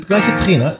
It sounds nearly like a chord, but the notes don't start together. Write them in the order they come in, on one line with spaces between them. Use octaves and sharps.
A#3 F3 D#3 A#2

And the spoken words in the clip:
gleiche Trainer,